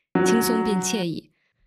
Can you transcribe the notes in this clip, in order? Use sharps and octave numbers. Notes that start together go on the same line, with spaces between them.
F#3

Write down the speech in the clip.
轻松便惬意。